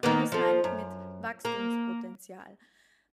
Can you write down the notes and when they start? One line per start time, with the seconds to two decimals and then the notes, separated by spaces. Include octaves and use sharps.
0.03 D#3 A#3 B3
0.32 F3 A4
0.64 F#2
1.45 A#3